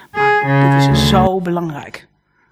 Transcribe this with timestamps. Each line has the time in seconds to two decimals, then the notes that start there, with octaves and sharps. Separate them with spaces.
0.15 G#4
0.45 C#3
0.90 D2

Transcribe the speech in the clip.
Maar dit is zo belangrijk.